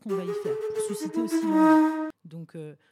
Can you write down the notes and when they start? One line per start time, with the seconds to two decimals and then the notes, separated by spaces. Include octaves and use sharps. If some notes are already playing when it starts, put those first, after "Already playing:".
0.09 G4
0.27 G#4
0.44 A4
0.61 A4
0.75 A4
0.88 G#4
1.00 D#4
1.13 E4
1.30 E4
1.42 E4
1.48 D#4